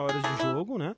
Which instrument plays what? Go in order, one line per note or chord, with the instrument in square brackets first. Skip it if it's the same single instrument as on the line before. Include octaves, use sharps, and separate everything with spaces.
[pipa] G#4
E3 A3 G#4
E4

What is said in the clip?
horas de jogo, né?